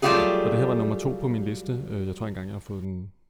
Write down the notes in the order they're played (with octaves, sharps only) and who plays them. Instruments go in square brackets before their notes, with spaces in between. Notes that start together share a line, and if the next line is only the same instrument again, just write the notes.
[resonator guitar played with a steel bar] F#3 G3 A3 F4 G4 G#4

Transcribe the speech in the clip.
Okay. Og det her var nummer to på min liste. Uh, jeg tror engang, jeg har fået den